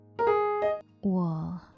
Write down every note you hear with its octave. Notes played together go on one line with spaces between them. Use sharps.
A#4
G#4
D#5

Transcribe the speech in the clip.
我